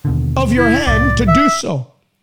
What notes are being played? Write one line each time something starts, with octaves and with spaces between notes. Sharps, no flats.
D#2 B2 D3
E4
C2 A2 D5
E5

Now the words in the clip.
of your hand to do so.